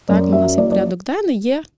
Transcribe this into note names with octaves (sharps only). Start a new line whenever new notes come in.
F#2 D5
F#3 E5
F#1 D5
D5